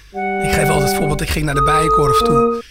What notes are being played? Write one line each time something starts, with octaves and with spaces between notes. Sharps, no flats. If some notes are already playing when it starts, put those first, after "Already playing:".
G3 F#5
A4 D#6
A#3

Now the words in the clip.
Ik geef altijd het voorbeeld. Ik ging naar de Bijenkorf toe.